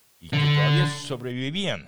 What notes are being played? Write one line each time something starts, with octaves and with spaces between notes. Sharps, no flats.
D3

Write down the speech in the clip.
y que todavía sobrevivían